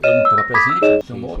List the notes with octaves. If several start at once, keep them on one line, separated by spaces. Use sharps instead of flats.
C#5 D#5 F6 D#7 E7
E6
A#6
B5 D6 D#6 G#6 A#6 B6
E6
D#4 G#4 C#5 D#5 E7